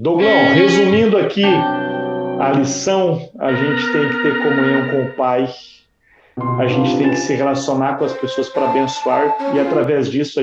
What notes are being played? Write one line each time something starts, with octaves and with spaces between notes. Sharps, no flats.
C#4
G2 C3 F#3 D4 G5
B3 A#4 A#5 F6
B2 C6
C4 D4 D#4 F4 G4 B4
B4 G#5 A6 E7
C5
A5
C#4
F4